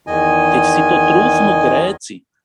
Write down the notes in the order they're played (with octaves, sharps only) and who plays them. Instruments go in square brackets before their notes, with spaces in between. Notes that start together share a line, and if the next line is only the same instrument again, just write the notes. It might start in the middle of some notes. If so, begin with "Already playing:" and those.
[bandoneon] E2 D#3 D#5 G#5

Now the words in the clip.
keď si to trúfnú Gréci